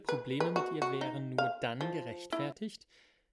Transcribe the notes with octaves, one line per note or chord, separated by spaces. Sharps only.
B4
B4
F#4
F#4
D#4
F5
F3
E4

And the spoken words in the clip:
Probleme mit ihr wären nur dann gerechtfertigt,